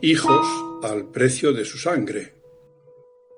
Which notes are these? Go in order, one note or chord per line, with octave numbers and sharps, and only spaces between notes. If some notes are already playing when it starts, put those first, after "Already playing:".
E4 A#5 D#6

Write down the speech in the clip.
hijos al precio de su sangre,